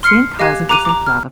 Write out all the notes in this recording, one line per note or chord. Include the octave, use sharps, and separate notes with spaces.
C6 F6 C7 C#7
G4 D#5 F5 G#5 F#6 G#6
A#5 D6 F#6 D#7 F7
A#5 D6
F6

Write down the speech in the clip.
10.000 Exemplare